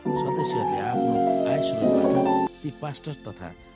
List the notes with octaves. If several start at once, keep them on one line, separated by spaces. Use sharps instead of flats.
D3 F#3 B3 A5
A#5
A#5
A#5
A5
G#5
G5
F#5
C#3 F#3 A#3 F5
F5
E5
D#5
E5
C#3 F#3 A3 C4 D#5
D5
C#5
G5
A5